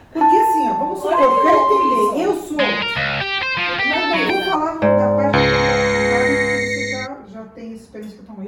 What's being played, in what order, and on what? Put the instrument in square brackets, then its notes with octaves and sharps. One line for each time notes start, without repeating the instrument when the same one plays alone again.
[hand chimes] A5
[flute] C6
[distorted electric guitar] G#3
A#4
C#2
G4
C5
F3
G4
A4
F#3
G5
[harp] G#2 [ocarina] D5
[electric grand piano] C#2 [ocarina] B4 [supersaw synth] A#6 C7 C#7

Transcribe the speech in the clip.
porque assim, ó, vamos supor, eu quero entender, isso. eu sou Uma Não empresa. vou falar no- da parte contábil porque você já, já tem experiência com mãe.